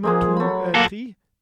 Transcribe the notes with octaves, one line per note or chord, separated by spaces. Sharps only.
F3 G#3 A#3 C4 G#4
F#3 A3 B5
F#3 A#3 F#4 A4